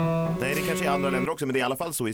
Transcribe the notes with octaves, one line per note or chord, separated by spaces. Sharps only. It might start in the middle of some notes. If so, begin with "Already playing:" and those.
Already playing: E3
F#3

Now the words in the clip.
Det kanske är i andra länder också, men det är i alla fall så i